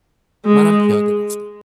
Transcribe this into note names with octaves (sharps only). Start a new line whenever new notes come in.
G#3